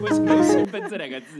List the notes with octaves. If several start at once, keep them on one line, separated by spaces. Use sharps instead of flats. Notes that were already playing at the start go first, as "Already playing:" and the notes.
Already playing: A#2 G#3 G#4
D#4
D#4
F4
G#4